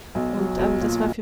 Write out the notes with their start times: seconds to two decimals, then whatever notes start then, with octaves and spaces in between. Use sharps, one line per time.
0.15 B1
0.37 F#3
0.59 B1
0.81 A#2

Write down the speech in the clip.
Und ähm, das war für